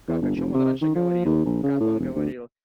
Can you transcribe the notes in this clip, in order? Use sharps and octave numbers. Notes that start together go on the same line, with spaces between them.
E2
G1
F1
C3
D#3
F3
D#2
A#1
C#3
A2
E1
D2